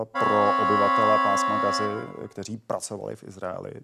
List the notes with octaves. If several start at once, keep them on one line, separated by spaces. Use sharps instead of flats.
C4 C#5 F5 B5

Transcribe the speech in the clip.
pro obyvatele pásma Gazy, kteří pracovali v Izraeli.